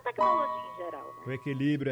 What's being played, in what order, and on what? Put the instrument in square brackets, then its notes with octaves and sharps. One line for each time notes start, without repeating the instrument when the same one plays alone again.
[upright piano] D#5 B5 C#6